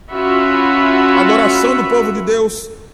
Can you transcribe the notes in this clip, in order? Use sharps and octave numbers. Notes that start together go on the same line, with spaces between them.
C#4 F4 F#4 E5 B5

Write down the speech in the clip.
A adoração do povo de Deus